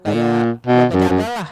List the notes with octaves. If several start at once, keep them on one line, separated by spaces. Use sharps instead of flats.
G#2
A#2
B2
F#2
F#2